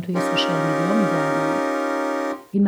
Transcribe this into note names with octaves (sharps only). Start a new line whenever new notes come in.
C#4 D#4 F4 G4 A#4